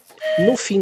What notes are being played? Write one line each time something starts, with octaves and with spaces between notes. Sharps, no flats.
D#5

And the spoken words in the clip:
No fim